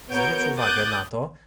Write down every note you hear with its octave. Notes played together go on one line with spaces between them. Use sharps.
B3 F#4 A#4 C#5 G6 D7
D6 D#6 F#6 G6 A6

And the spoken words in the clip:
Zwróć uwagę na to,